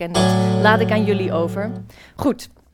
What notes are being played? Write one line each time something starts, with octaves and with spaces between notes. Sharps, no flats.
A2 F#3 D4 G#5 C#6 D6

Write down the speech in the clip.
En dat laat ik aan jullie over. Goed,